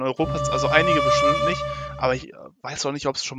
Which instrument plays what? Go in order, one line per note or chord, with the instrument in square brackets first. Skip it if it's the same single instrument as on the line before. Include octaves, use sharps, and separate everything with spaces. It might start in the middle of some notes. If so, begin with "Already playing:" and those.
[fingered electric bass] C2 C#3 [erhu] D5